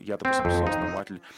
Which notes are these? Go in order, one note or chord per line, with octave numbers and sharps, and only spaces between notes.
C4
F2
D#4